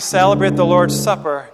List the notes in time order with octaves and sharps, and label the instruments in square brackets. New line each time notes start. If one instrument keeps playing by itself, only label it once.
[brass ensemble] C#2 D3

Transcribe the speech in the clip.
celebrate the Lord's Supper,